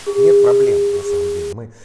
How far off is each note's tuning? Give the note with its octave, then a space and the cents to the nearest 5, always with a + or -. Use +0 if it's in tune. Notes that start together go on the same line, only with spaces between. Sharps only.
G#4 -45
G#4 -35